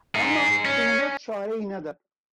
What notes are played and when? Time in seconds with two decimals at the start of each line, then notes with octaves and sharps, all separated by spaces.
0.15 D#4 G#4
0.65 C#4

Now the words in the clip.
اما اونا چاره ای ندارن.